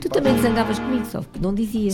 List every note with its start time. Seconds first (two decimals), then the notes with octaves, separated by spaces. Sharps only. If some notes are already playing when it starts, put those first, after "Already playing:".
0.25 D#2 A#2 G#3